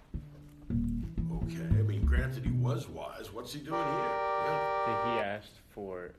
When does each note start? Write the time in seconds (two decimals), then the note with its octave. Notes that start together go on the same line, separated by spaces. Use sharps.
0.14 D3
0.70 D#1
1.03 E3
1.18 E3
1.41 E3
1.71 G#2
2.03 C#2
2.17 C3
2.46 B2
3.71 G4 A#4 D5